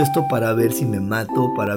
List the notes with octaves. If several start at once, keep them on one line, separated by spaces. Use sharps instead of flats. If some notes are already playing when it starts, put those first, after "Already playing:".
Already playing: G5
C4 E4 G4
C4 E4 G4 A5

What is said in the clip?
esto para ver si me mato, para